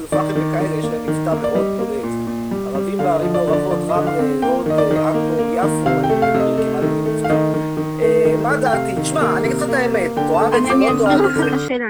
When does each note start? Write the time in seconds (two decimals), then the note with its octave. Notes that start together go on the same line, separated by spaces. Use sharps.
0.12 D#3 D5
0.35 D#3
0.60 D#3
0.83 A#3
1.08 D#3
1.32 A#3
1.44 D5
1.55 G3 D#5
1.79 A#3
2.03 A#2
2.27 A#2
2.51 G3
2.75 G3
2.99 D3 F5
3.16 D#5
3.23 F3
3.34 D5
3.47 D3
3.53 D5
3.70 F3 D5
3.89 D#5
3.95 D3
4.07 F5
4.19 C4
4.42 A#3 G5
4.66 D#3 D#5
4.78 D5
4.91 D#3
4.96 D#5
5.14 A#3
5.39 A#3
5.63 D#3
5.86 C3 F5
6.04 G5
6.10 A3
6.22 F5
6.34 C3
6.40 D#5
6.58 A3
6.82 D#3
7.06 A3
7.24 F5
7.30 D#3 D#5
7.54 D#3
7.77 D#3
8.02 A3
8.25 D#3
8.50 A3
8.66 G5
8.73 C3 F5
8.97 D#3
9.21 A#3
9.45 C3
9.69 A#3
9.92 A#3
10.16 D3 G5
10.34 A5
10.40 A3
10.52 C6
10.64 C4
10.70 D6
10.88 D3 D#6
11.06 F6
11.12 C4
11.24 F6
11.36 D3
11.42 G6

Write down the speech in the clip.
אל-פחם וכאלה, יש להם מבטא מאוד בולט. ערבים בערים מעורבות, רמלה, לוד, עכו, יפו, הם מדברים כמעט בלי מבטא. אה, מה דעתי? תשמע, אני אגיד לך את האמת, תאהב את אני, זה, אני לא תאהב אסביר את לך זה. את השאלה,